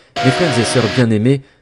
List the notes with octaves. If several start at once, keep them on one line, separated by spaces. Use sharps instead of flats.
B2 D3 B3 D#4 F#4 C#5 F5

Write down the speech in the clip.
mes frères et sœurs bien-aimés,